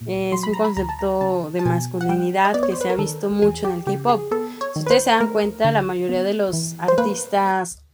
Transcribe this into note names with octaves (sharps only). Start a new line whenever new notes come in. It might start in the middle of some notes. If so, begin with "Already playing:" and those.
Already playing: A#2
F#3 C6
B5
A#5
B5
D2 A#5
A5
A#5
C#3 A5
A5
B2 G#5
F#5
G3 G5
D#5
B3 D5
C#5
C5
B4
A#4
D#3 A4
E2 G#4
G4
C#3 G4
G#4
B3 A4
C#5
D#3
B4
C5
A3 A#4
D3
B3
E3
C5
A#3 B4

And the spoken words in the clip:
es un concepto de masculinidad que se ha visto mucho en el K-Pop. Si ustedes se dan cuenta, la mayoría de los artistas